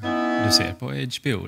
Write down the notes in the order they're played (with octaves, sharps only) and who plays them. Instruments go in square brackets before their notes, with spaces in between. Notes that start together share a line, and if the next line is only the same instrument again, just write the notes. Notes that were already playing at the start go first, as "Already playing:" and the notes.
[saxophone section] B3 C#4 D#4 E4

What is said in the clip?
du ser på HBO.